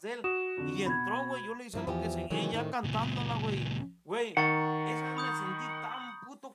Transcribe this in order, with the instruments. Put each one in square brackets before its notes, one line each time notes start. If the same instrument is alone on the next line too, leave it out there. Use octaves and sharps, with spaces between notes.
[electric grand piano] F#4 [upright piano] D#6 [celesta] E7
[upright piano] F2 D3
[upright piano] B2 [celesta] B5 G#6
[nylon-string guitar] G2 F3 E4
E2 F3 B3 G4
C3 D#3 E3 F#3 G#3
A2 D#3 C4
[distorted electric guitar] C#2 A#2
[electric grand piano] D#3 [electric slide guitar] F#5 [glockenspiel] A#5 C#6 A6
[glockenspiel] B5 D#6 G6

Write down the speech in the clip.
de él. Y entró, güey, yo le hice lo que seguía ya cantándola, güey. Güey, esa vez me sentí tan puto